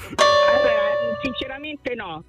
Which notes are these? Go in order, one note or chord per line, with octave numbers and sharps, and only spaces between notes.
C#5 D5